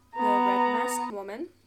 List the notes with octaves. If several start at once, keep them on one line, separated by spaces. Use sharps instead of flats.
B3 A#5